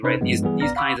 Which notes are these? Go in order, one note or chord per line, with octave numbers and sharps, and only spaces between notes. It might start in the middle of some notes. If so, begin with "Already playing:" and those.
C3 C#4 D#4 B4 C5
G2 F3 G#3 B3
E3 G3 B3 G#4
A1 B3 D5 A#5 F6 A#6
F5 F#5 B5 C#6 D6 E6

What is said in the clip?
right? These these kinds